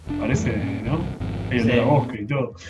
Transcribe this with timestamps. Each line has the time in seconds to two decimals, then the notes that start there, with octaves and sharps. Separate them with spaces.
0.07 F1 D4
0.32 E2 G2 E3 A3
0.60 G2 A#2 C#4
0.84 G1 C2
1.20 G#1 F2
1.74 A#2 C4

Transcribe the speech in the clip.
parece, ¿no? Hay Sí. olor a bosque y todo.